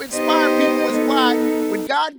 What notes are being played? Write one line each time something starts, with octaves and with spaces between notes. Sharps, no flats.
B3 D#4 G4 C5 D#5
B3 D#4 A4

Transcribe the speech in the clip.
inspire people. Is why when God